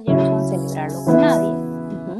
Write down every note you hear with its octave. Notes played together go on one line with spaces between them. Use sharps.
C#3 F#3 C#4 E4
E3 B3 E4